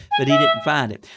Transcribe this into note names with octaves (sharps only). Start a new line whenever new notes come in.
G#5
E5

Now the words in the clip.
but he didn't find it.